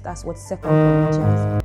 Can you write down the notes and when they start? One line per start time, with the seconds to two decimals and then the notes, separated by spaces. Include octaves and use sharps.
0.65 D#3
1.21 G#2